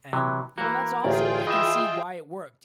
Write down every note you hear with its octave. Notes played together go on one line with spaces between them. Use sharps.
C3 E3 F#3
E3 A#3 F#4
A1 D2 F4 G#4 D5 G5
E3 D#5 E5